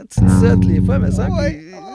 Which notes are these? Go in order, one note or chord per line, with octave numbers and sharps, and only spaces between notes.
A1 F#2